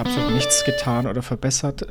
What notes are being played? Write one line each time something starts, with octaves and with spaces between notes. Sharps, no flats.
B3
D4
A4
D5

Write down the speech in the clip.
absolut nichts getan oder verbessert.